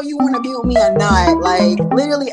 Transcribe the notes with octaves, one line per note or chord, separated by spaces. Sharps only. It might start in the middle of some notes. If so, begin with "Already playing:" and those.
C4
D6
B1
E5
D#3
D2
E4
G4
G#3
E3
C4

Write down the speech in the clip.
you want to be with me or not. Like literally,